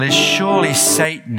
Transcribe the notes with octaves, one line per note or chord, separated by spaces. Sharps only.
D3 G3 E4 G4 E5
D3 G3 E4 G4 E5
A2 A3 D4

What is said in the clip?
is surely Satan.